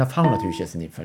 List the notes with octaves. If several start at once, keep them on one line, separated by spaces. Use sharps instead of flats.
E4